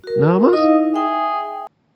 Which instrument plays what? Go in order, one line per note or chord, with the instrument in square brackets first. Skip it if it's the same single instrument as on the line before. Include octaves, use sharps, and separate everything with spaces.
[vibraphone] F#4 A#4
[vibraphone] D#4 E4 F5 [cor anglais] D#5
[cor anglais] G#4 [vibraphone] E5 G5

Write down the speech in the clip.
nada más.